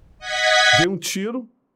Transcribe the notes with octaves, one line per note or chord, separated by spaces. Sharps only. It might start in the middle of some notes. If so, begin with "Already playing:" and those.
D#5 F#5 G#6 B6